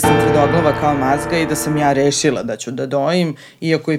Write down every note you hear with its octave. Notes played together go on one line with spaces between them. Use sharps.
A#1 E2 A#3 A4 G5 A5